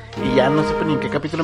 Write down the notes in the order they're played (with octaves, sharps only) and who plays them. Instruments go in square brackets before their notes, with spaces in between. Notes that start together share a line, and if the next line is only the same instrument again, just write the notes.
[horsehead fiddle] G#3 A#4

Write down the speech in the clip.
Y ya no supe ni en qué capítulo